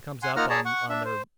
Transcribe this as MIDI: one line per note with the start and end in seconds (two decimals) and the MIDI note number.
0.23 0.32 78
0.23 0.32 80
0.23 0.32 84
0.36 0.46 58
0.36 0.46 63
0.36 0.46 65
0.36 0.46 78
0.36 0.46 82
0.36 0.46 89
0.49 0.60 68
0.49 0.60 73
0.49 0.60 74
0.49 0.60 81
0.49 0.60 82
0.65 0.86 78
0.65 0.86 85
0.90 1.03 62
0.90 1.03 76
1.05 1.22 72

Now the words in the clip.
comes up on, on their